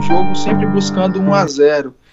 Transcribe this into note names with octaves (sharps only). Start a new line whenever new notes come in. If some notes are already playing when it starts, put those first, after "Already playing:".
Already playing: G2 D3 A#5
G5
G2 D3
D3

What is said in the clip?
jogo sempre buscando 1 a 0